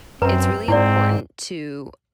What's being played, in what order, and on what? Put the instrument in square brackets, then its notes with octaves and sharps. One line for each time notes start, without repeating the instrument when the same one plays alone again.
[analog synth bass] F#2 [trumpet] C4 [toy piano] B4 A#5
[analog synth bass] G#2 [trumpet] C4 [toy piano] E4 D5